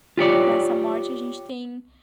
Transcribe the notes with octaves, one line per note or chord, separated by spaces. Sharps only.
F4 G4 C#5 D5